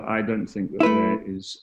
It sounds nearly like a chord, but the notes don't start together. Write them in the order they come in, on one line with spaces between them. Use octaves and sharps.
E4 B4 A3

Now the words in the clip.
I don't think that there is